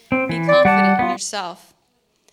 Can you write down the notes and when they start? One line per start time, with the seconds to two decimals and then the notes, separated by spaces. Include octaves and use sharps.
0.12 C4
0.29 E3
0.48 D5
0.65 G3 D5 F#5 A5
0.99 B3 F4